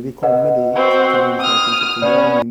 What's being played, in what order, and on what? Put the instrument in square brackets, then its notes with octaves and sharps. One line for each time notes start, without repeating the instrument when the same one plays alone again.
[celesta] B4 D#5 F#5
[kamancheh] C4 F#4
D#6 F6
[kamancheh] B3 C#4 [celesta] D5